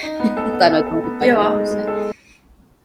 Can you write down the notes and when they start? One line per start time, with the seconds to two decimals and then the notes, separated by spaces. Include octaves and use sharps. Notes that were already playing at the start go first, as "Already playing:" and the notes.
0.02 D#4
0.20 B3
0.37 A4
0.53 B3
0.70 A4
0.87 A4
1.04 B3
1.21 G#3
1.37 D#4
1.54 G#3
1.71 G#3
1.87 A4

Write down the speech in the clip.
tai noita on Joo. Se.